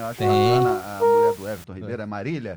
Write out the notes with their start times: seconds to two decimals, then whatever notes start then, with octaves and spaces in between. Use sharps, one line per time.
0.21 F#4
1.01 A#4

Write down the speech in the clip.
Eu acho tem. bacana a mulher do Everton Ribeiro, a Marília.